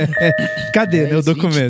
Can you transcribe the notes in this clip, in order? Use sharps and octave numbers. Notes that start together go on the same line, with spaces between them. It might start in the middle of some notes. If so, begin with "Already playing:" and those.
D#5 A6 A#6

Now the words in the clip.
Cadê né, o 10, 20, documento?